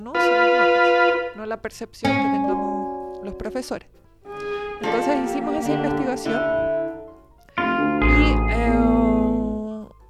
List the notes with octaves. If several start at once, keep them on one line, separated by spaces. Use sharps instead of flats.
F4 B4
C#4
F#4 D5
G#4
F3 A#3 G4 A4 D5
D3 D4
D3 E4
F1 F4
D2
A1 G#4
E2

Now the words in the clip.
no son las notas, no la percepción que tengamos los profesores. Entonces hicimos esa investigación y eh,